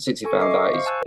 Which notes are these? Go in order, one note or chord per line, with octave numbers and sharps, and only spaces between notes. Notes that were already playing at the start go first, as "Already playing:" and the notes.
A4 G#5 C#6
D#5 E5 D6 C7
C#6
C5 F5 C#6
G#5 A5 E6 F#6